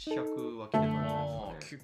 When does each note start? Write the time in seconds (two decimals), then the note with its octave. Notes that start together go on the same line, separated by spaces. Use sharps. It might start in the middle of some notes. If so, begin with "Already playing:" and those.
0.07 D#4 A4
0.74 F#2 D3 A3